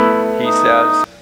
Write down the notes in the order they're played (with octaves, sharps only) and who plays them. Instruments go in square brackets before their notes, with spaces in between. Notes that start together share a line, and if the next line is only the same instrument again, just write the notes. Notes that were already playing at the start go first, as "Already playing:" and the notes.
Already playing: [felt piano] A3 B3 [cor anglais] E4
[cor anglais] D#4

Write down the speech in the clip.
He says,